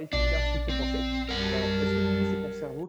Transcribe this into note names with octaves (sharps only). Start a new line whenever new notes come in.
A#1 B2 D4 D5
C4
F#2 G3 A#4 F#5 A5